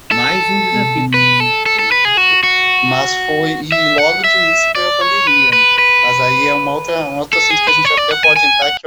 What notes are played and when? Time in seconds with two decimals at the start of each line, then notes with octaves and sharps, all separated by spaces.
0.11 A4
1.14 B4
1.40 A4
1.66 A4
1.79 A4
1.92 B4
2.05 G#4
2.17 F#4
2.43 F#4
3.72 E5
3.98 F#5
4.24 E5
4.75 D5
5.01 C#5
5.27 B4
5.53 B4
5.78 B4
7.33 A4
7.50 G#4
7.67 B4
7.85 C#5
7.97 D5
8.11 F#5
8.23 G#5
8.36 G#5
8.62 F#5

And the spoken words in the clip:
Mais um desafio. Mas foi e logo de início veio a pandemia, né? Mas aí é uma outra um outro assunto que a gente até pode entrar que